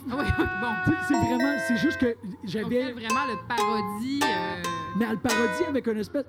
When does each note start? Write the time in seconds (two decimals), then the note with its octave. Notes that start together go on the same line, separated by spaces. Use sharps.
0.17 F#4
1.13 E4 F5 A#5
1.39 C5 E5 A#6 B6
3.10 C5
3.58 G#4 C6
4.21 D#4 G4 A5
4.64 C5
5.29 D#4 B4 D#5 A#5